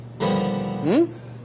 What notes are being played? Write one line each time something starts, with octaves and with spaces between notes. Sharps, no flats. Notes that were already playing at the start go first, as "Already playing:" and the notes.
D#2 D3 F3 G3 B3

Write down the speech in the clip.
Hmm?